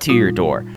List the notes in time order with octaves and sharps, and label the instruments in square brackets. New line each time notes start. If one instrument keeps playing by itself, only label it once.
[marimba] A#2 G3 D#4 F4